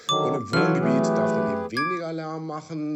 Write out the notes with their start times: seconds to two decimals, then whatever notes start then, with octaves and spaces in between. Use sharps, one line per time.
0.09 D3 D#3 F#3 D6
0.53 E3 F#3 F4 A4 C#5 F6
0.81 A3 G4 G#4 B4
1.77 D6 G#6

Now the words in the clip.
Und im Wohngebiet darf man eben weniger Lärm machen.